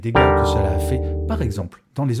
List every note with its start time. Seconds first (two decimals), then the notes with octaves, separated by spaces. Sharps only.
0.15 D#2 D3 D#3 G3 A#4